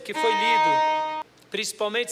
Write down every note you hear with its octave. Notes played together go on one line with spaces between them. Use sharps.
D#4